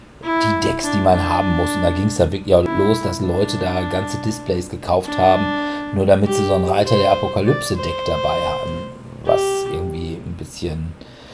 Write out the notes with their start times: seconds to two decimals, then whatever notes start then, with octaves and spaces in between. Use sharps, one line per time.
0.23 E4
0.83 D4
1.13 D4
2.64 E4
3.24 D4
5.05 D4
6.25 G4
6.86 C5
7.46 D5
7.76 C5
9.26 G4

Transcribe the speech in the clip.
die Decks, die man haben muss. Und da ging es dann wirklich auch los, dass Leute da ganze Displays gekauft haben, nur damit sie so ein Reiter der Apokalypse-Deck dabei hatten, was irgendwie ein bisschen